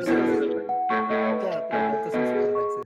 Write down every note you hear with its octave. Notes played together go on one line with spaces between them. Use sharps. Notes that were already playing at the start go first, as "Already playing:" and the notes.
B2 E4
G#4
B4
F#5
A2 C#6
A2 D#5
B4
E5
A2 G#5
A4
B2 D#5
G#4
C#6